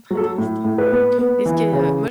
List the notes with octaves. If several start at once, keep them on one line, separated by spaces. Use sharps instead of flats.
F#3
A4
A2
A2
B4
B3
B3
E3
C#3